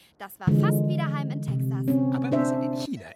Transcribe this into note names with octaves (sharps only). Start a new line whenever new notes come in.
D3 E3 F3 G#3
C3
C4 C#4
D4 C5 E5